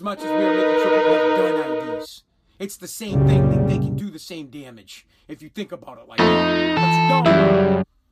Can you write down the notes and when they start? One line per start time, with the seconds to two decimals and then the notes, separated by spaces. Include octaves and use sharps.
0.21 D#4 A#4 B4
3.11 C2 F#2 A#2 C#3 G3
6.19 F2 A3 D#4 F4 D#5
6.77 E3 F4 A4
7.26 F#2 C#3 G3 E4